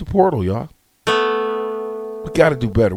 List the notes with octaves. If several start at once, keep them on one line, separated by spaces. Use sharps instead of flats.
A3 B3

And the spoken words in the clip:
the portal, y'all. We got to do better.